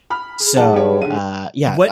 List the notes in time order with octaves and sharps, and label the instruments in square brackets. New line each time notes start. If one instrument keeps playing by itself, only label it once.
[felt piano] B5 F6
[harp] G#4
[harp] F#3 D#4 [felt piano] F#5 A5
[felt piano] G4 C#5
D3 D#7